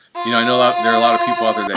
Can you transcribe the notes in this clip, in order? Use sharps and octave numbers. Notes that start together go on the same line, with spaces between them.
F4